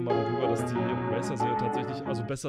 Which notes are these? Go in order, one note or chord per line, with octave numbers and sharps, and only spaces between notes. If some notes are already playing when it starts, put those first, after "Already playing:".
Already playing: F3
A3 C#4 F4 G#4
F3
A3 C#4 F4 G#4
B2
F#3 C#4
B2
F#3 C#4
G#3
D4 F#4 A4
G#3
D4 F#4 A4
C#3
F3 G#3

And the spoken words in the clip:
mal darüber, dass die Racer-Serie tatsächlich also besser